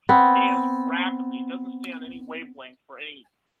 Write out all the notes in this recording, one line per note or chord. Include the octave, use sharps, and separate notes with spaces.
B3 C4